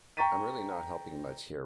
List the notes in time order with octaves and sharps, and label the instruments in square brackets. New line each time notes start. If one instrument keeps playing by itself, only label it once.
[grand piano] G5 A#5 C#6 A6 B6 D#7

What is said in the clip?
I'm really not helping much here